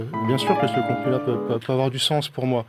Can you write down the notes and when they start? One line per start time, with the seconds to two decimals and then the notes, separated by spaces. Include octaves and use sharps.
0.13 A2 B5
0.25 B5
0.37 G#3 D4
0.47 G#5
0.55 D5
0.59 A2 F5
0.74 F5
0.82 G#3 D4
0.89 F5
1.04 D3 D5
1.27 G#3 B3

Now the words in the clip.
bien sûr que ce contenu-là peut, avoir du sens pour moi.